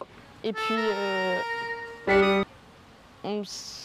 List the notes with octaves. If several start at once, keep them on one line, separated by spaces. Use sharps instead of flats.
A4
A#4
G3 D4 B6 C#7
D#6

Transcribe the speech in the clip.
Et puis euh, on,